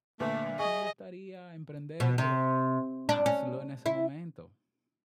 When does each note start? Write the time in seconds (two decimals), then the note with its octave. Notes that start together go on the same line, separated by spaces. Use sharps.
0.20 A#2 D3 A3 B3 E5
0.59 G#4 D#5 C#6
2.00 B2
2.18 C3
3.09 D4
3.26 C#4
3.86 E4